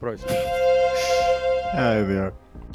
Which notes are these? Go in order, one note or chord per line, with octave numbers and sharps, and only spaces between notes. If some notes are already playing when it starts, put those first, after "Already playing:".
C5 F5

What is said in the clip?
próxima. Ay, Dios.